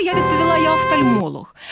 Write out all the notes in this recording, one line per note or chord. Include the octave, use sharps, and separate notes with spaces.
E2 B2 G3 C5
C3 F#3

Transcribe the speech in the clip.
Я відповіла, я офтальмолог.